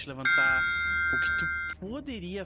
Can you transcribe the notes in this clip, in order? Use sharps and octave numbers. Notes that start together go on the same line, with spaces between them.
F6 G6 C7 C#7